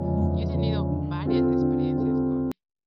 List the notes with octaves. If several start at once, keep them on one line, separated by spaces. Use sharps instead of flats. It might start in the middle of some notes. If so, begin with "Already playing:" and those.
Already playing: E2 C#3 F3 G#3
E2
C#3 F3 G#3
D3
G3 C4 F4 A4
D3
G3 C4 F4 A4